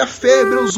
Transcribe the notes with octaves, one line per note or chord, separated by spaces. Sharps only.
G#4
G4